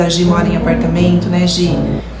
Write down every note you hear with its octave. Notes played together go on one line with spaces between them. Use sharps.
C2 G#2 C3 F3 F#3 G#3
G2 A#3 B3 C#4
A2 C3 E3
A3
D2 A2 C#3 E3 A3